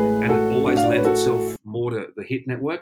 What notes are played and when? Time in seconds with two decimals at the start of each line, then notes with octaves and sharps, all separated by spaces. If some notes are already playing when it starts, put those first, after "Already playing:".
Already playing: A1 A2 G#3 G#4 B4
0.29 F#4 A4
0.66 D4 F#4
0.77 F5
0.84 D5
0.90 C#5
0.97 B4
1.05 F#4 A4